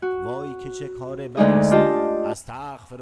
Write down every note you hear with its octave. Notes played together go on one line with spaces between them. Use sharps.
F#4
D2 D3 G#3 D#4 G#4
D4 F4 G4 D#5 A5